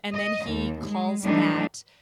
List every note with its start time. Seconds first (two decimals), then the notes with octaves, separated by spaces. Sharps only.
0.14 D#5
0.48 D#2
0.86 G#3
1.24 E3 F#3 G3 A3 D4 D#4